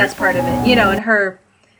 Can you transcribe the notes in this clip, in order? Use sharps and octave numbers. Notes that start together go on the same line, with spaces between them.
C#4 A#5
B2 G#5
B1
F#5
G#3
C#4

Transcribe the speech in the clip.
that's part of it you know and her